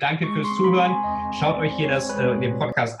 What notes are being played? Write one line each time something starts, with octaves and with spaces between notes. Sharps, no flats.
G#3 C#6
C6
C4
B5
C4
G#5
E2 D#5
C4
D5
C4
C4 C#5
G#3 B4
B2